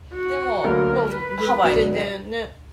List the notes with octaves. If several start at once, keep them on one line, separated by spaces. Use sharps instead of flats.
F#4
D2 D3 F#3 A#3 A#4
B4
B2 F#3 D4